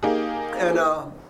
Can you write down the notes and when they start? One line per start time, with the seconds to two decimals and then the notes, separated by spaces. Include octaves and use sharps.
0.03 A#3 D#4 G4 G#4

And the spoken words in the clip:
and uh,